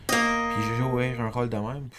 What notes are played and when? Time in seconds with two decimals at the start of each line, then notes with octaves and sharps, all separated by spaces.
0.09 A#3 D#5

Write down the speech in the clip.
Puis jouer un rôle de même.